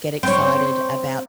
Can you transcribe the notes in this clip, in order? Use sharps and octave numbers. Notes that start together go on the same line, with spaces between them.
C4 C#5